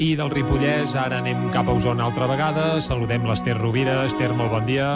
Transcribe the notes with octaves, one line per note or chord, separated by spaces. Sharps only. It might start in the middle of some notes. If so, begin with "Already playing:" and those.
C#3 B3 D#4 F#4
F#3 D#4 F#4
F#3 D#4 G#4
F#3 B3 F#4
C#3 G#3 D#4 F#4